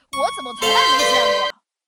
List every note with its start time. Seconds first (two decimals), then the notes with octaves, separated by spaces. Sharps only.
0.13 C#6
0.62 A4 C5 F5 C6 G6 B6
0.99 B4 D5